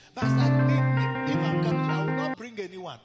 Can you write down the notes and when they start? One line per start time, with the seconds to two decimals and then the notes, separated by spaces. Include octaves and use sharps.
0.22 C3 A3
0.41 D4
0.59 C5
0.78 C4
0.97 A#4
1.15 C4
1.27 D3
1.34 D#3 F3
1.52 F3
1.71 C4
1.89 A#4
2.08 C4